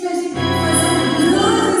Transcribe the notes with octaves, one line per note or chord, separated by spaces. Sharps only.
F#2 C3 C4 F#4 B5 G#6
F#2 C4 D5 G6